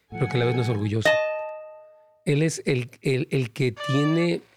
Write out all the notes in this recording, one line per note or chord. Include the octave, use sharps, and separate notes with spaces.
A2 F3 A4 F#5 G#5
D#5 A5
D5